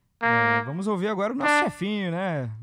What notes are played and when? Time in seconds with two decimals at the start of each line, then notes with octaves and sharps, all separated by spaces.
0.22 A#3
1.43 D4